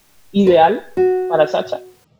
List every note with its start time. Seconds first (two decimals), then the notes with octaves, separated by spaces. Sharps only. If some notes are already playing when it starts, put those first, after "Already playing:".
0.47 B4
0.97 F#4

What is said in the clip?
ideal para Sacha,